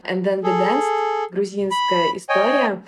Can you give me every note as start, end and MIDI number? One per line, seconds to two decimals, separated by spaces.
0.44 1.24 68
0.44 1.24 69
1.71 2.10 83
2.29 2.66 73
2.29 2.66 75
2.29 2.66 79
2.29 2.66 80